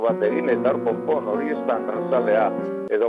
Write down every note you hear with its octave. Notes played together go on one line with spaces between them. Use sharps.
F#3
B3
A#2
A#2
F#3
B3
A#3
C#4
F#4
F3
A#3
C#4
G3